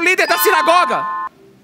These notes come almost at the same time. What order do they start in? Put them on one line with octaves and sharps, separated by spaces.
A6 A5 D#6 C6 F#6